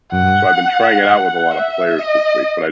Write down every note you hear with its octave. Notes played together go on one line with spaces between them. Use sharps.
F#5
F#5
E5
D#5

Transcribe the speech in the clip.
Mm-hmm. So I've been trying it out with a lot of players this week, but I